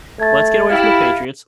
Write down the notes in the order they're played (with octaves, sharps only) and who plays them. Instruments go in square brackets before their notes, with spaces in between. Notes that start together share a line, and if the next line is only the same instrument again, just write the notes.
[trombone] A3 [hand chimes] G#6 A6
[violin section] E4 [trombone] G4 [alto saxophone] F5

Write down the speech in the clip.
But let's get away from the Patriots.